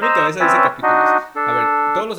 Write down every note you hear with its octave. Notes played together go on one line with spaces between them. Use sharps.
C5 D#5 A#5 E6
C4 C#4 B4 C#5 D5 E5
D4 D#4 F#4 D#5
D4 A4